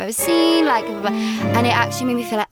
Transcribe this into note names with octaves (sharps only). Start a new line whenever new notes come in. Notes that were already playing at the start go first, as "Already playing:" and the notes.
G#4 A#4 C#5 D5
E4
A3 G4
G#2 C#3 F#3 G#3 F4 D5
F4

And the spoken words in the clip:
ever seen. Like, blah, blah. and it actually made me feel like,